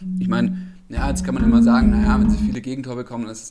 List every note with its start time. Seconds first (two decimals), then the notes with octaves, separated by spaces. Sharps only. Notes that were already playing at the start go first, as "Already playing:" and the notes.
Already playing: F#3
0.97 F#3
1.39 A#3
1.81 G#3
2.03 G#3
2.25 G#3